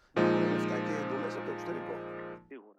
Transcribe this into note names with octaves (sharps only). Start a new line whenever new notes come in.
A#2 F3 G#3 D#4